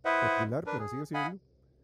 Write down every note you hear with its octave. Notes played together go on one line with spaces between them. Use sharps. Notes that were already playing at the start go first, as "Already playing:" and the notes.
E4 B4 C5 D#5 E5 F#5
D4 A#4 B4
G#4
D#5 F5 F#5 G#5 B5